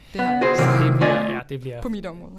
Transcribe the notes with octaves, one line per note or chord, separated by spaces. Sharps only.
B3
F#4 G#4 C5
C3 D#3 E3 F#3 A#3 C4
A3 F4 D5 D#5 G#5